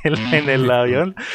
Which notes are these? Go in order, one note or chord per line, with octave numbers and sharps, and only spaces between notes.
A2
B2
D3
C#3